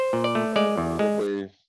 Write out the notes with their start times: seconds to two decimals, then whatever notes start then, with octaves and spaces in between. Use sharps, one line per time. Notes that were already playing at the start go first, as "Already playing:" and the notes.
Already playing: C5
0.13 A#2
0.24 D5
0.35 A3
0.56 G#3 D5
0.77 E2
0.99 G#3